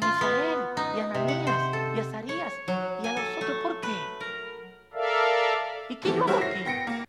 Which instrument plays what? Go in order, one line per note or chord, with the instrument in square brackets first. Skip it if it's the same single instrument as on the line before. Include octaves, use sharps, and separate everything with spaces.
[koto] F4
B3
D#4
C3
F#5
C5
A4
C#5
F#3
G#5
A4
A3
B4
A#4
[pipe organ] A4 A#4 D5 E5 F5
[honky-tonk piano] E3 F3 A3 B3 C4
G3 E4 F#4 A#4 C5 C#5
A#6 C7
B3 G5 A#6 C#7 D7
A#3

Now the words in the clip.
Misael, y a Ananías, y a Sarías, y a los otros, ¿por qué? ¿Y qué yo hago aquí?